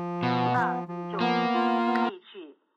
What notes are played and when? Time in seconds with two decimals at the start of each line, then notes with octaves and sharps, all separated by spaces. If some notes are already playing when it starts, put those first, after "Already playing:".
Already playing: F3
0.23 B2 B3
0.56 F3
0.88 F3
1.21 A#3 B3
1.54 F4
1.87 B3